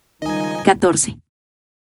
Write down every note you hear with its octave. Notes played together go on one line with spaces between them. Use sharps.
C#2 D#3 F3 G3 D#4 D#5 G#5